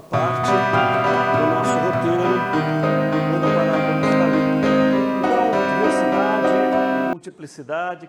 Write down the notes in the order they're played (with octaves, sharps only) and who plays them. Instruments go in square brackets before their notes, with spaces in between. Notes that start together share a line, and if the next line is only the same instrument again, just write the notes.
[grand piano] B2 [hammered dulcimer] E5 F#5
[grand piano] G3 B3
[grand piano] B2 [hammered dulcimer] F5 G5
[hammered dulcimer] E5 F#5
[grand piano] G3 B3
[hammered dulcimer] E5 F#5
[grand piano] B2 [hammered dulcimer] E5 F#5
[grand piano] G3 B3
[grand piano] B2 [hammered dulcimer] E5 F#5
[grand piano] G3 B3
D#3
G#3 C4 D#4
D#3
G#3 C4 D#4
[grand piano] D#3 [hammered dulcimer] F5 G5
[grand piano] G#3 C4 D#4
D#3
G#3 C4 D#4
G3
C4 D#4 F#4
[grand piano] G3 [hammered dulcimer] E5 F#5
[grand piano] C4 D#4 F#4
G3
C4 D#4 F#4
[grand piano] G3 [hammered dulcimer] E5 F#5